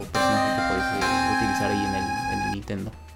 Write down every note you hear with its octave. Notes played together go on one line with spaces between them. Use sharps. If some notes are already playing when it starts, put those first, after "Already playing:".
C4 D5
D#5
F5
G5
C4 G#5